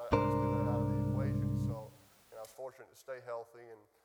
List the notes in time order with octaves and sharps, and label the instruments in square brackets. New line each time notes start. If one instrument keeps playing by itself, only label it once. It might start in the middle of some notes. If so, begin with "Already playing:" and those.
[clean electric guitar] C2 G#2 D4 A#4 C5